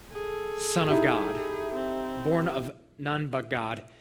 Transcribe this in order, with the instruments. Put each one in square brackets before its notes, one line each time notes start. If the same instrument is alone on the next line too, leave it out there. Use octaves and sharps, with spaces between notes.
[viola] G#4 A4
[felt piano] D#4 E4 G4
[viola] C4